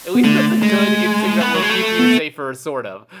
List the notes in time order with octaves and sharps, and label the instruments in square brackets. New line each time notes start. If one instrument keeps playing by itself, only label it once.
[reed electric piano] B3
[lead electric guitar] D3 [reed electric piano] A3
[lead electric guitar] G#3
B3
F#3
G#3
A3
[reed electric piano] B3